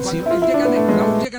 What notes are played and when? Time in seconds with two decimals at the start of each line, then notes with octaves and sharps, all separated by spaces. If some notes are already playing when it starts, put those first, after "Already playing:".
Already playing: B3 C4
0.26 E4
0.31 F4
0.42 E4
0.54 D4
0.65 B3
0.76 A3
0.88 G#3
1.00 A3